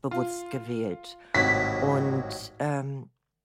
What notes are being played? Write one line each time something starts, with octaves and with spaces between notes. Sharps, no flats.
F4
G#1 D#2 A2 C3 F#3 B6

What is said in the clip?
bewusst gewählt. Und ähm,